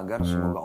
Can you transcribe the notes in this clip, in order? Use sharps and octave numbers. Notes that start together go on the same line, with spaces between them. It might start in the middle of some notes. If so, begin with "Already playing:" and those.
F2